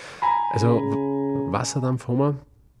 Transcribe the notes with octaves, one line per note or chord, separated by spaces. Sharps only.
G#5 A#5 B5
C#3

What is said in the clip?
Also Wasserdampf haben wir.